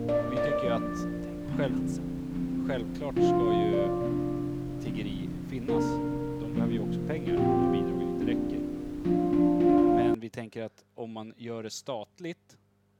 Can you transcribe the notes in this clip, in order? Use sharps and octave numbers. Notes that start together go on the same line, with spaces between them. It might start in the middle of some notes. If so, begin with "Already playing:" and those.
Already playing: A#2 A#3 D4
D5
D5
F3 A#3 D4
D3 F3 C4
F3 C4
C3 F3 D4 F4
D5
C3 A#3 D4
D3 F3 C4
C3 A#3 D4 A#4
C3 F3 A#3
F4
A#2 F3 C4 G4
A#2 A#3 D4
F3 A#3 D4 F4
D4
F4
D4
F4
F3 D4